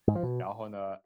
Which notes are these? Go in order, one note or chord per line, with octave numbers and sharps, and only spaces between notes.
G#2
F3
B2